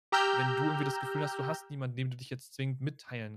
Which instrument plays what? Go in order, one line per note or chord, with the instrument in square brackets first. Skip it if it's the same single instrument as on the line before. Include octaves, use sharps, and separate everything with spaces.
[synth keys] G4 A#5 E6 F6 G6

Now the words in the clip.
wenn du irgendwie das Gefühl hast, du hast niemanden, dem du dich jetzt zwingend mitteilen